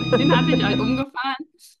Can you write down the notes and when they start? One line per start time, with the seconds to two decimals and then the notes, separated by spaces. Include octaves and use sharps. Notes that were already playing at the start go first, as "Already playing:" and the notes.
Already playing: C2 C3 E3 D#4 D#6
0.16 C3 E3 B3 D#4
0.56 C2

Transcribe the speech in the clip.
den hatte ich halt umgefahren.